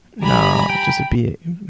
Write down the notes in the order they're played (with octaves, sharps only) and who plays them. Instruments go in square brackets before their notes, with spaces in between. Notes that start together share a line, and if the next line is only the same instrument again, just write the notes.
[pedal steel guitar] G3 [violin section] G#5 A#5 B5
[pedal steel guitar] G5